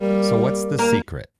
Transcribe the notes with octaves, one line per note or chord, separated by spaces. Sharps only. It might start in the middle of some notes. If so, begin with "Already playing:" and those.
Already playing: G3 A#3
A#3 A#4